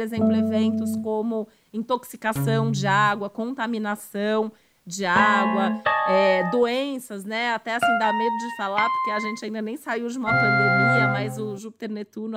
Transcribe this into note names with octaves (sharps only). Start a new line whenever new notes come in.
G2 A3 E5
C#3
A3 C5 C#5 G#5 B5
D5 D#5 G#5 A5 C#6
F5
A#5
C6
C3 F5